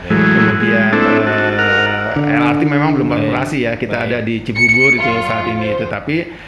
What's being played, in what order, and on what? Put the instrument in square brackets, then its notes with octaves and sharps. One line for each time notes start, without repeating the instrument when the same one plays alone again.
[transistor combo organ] A2 E3 F#3 G#3
G#3
A3 C4 D4 E4 A4
F#4 A5
A#4 F#5 F6
[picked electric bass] D3
[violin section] C#7
F4
C5